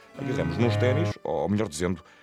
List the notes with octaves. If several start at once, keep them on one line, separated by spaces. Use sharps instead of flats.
C#3
G#2